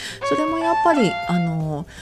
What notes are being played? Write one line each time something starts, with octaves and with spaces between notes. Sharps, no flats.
C#5
A5
F5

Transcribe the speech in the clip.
それもやっぱりあの